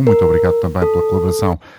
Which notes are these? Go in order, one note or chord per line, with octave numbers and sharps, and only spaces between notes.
A#4
A4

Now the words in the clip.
Muito obrigado também pela colaboração